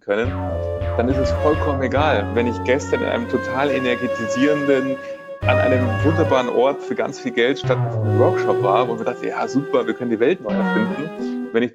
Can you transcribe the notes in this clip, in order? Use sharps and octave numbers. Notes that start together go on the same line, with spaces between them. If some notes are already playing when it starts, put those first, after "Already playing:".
F#2 D5
E2
F2
F2
E2 D5
E2
F2
C#5
F2
F#2
F#2 G#4
A4
A#4
C5
C#5
G2 D#5
F#2
G2
C#5
G2
B4
F#4
G4
F#4
C3
B2
A#2
A2
G#2 F#4
A2
A#2
C3
F3 G4
G3
F#3 A#4
G#3 G#4
B3 G4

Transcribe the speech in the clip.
können, dann ist es vollkommen egal, wenn ich gestern in einem total energetisierenden, an einem wunderbaren Ort für ganz viel Geld stattgefundenen Workshop war, wo wir dachte, ja super, wir können die Welt neu erfinden. Wenn ich